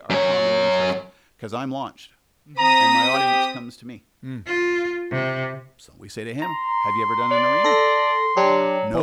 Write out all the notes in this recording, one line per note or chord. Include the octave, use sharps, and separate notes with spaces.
F#2 C#5
C4 A#5 D#6 B6
G4
F4
C3
A#5 C6
D5
A4 A#6
F#3 D4 G4